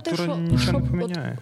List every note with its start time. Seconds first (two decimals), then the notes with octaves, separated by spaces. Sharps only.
0.51 C#2 B2 B3